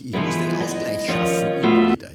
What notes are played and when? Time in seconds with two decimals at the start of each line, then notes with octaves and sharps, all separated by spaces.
0.13 E3 F3 G#3 B3 E4
0.60 D#5
1.08 D#2 F3 C#4 F4 C#5 D#5
1.63 A3 B3 F4 F#4 E5